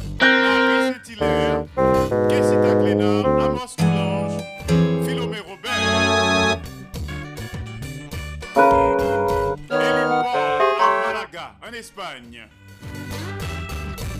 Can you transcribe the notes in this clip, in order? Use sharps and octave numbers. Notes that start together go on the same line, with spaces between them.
C4 A#4 F#6 G6 A#6
D#2 D3
C2 C4
G#2 B2
D2 C4
G2 E3 G#3 D5 F#5 G#5
G5
F2 E3 C4 G#4 C5 C#5
F#2 A3 G#5 D#6
C#3 A#4 B4
D#3 B3 C#5 F6
F#5
D3 C5
G4 G#4 E5
A3 G4 C#5 G5 A#5 C6 C#6